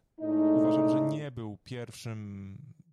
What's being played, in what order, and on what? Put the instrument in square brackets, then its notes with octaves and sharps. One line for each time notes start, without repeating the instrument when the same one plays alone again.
[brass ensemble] A2 G#3 A3 D4 D#4